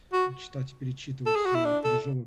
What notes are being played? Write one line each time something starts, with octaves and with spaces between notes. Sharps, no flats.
F#4
A4
G#4
F#4
E4
D4
A4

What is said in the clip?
читать и перечитывать, э, пережевывая